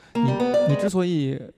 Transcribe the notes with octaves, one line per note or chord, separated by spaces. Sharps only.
A#3
G3
B3
D5
G#3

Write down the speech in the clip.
你你之所以